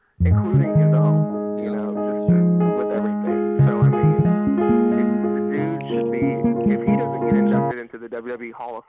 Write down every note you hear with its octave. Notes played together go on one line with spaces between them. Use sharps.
F2
G#2 G#3
C#3
D#4 G#4
D#3
G#3
D#4 G#4
G#3
D#4 G#4
F3 G#3
G#4
D#4
G#3
F4 G#4
C#3 G#3
C#3
F4 G#4
D#3
D#3
F3 G#3
C#4
F4 G#4
A#3
G#3
F4 G#4
C#3
A#3 F4 A#4
C#3 C#4
A#3
A#3 F4 A#4
G#3
C#3 G#3
A#3 F4 A#4
G#3
C#3